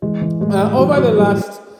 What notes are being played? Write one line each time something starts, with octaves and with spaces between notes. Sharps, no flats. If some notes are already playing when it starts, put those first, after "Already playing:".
E3 G#3
E3
A2 G#3
A2
E3 F#3
E3 F#3
A2 G3